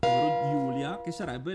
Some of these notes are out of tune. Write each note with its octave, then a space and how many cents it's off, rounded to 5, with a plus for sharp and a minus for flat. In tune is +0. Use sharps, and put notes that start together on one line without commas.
F4 -40 B4 -40 F5 +0